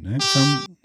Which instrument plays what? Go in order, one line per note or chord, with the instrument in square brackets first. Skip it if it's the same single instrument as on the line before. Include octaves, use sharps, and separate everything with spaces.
[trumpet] G4